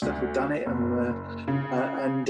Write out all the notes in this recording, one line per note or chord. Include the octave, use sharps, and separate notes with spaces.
D2
F#1
C#3